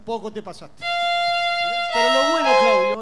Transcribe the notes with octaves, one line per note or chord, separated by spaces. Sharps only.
F5
E5 A#5
C5 G#5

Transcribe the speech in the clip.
poco te pasaste. Pero lo bueno, Claudio,